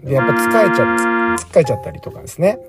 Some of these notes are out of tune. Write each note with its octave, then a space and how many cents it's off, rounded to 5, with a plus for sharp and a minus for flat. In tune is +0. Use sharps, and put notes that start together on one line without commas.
A#3 +0 F4 -15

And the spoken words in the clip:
で、やっぱ疲れちゃ、つっかえちゃったりとかですね。